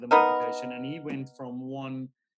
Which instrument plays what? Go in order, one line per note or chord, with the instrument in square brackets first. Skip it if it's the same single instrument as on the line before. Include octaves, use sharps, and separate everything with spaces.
[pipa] B3 D#4 A#4